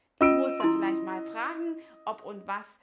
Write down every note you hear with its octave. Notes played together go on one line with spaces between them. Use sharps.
C#4 F4 D#5 E6 D7
E4 C6